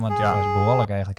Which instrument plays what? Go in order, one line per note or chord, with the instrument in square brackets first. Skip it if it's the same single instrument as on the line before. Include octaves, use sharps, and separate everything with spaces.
[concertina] G#4